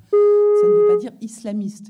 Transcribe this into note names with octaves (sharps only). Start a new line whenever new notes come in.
G#4